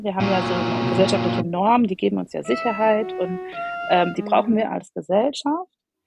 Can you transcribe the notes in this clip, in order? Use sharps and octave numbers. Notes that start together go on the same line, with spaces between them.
A#2 F#3
E5
F#4
F5
G#3